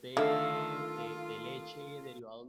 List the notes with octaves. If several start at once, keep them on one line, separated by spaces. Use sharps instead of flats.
D3 D#3 F4 A4 E5 F5